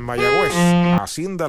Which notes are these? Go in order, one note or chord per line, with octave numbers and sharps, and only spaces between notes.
G#4
F3